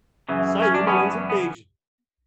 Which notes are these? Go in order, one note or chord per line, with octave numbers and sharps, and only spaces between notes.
F#2 C#3 E3
C#4
D4
B3 C#4
B3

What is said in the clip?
saiu uma landing page.